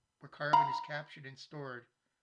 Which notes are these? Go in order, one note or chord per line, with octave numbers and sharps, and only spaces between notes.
F5 A#5 B5